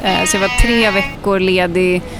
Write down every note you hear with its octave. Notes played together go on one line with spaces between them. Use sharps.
D#4
D#4
B3
A#3
C#4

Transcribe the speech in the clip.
Eh, så jag var tre veckor ledig